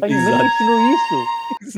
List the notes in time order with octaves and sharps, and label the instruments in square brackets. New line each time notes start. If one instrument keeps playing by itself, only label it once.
[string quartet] A#5 [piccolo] G#6
[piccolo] C6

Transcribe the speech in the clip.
Ai, não ensinou isso. Exato.